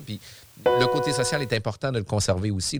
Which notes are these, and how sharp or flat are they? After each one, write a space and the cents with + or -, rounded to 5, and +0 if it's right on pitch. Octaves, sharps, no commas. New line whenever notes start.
F#4 -15 B4 +0 D#5 +0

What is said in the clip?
Puis le côté social est important de le conserver aussi.